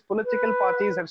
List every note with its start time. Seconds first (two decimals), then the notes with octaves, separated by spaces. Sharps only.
0.25 B4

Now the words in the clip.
Political Parties Have